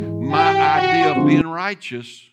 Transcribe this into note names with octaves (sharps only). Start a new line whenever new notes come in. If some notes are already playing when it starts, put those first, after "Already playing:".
Already playing: G#2 E3 G#3
G4
F#4
D3 F3 G#3 C4